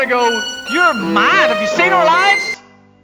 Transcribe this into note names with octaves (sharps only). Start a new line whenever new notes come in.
F#6
F6
E3
D#5
F3
C7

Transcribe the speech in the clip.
to go, You're mad. Have you seen our lives?